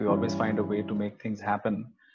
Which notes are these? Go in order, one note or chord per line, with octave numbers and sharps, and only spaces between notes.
G2 E3 C#4